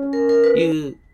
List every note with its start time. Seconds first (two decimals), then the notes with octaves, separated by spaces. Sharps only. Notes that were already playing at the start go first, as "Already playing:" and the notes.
Already playing: C#4
0.13 A#4
0.29 A#4
0.44 B4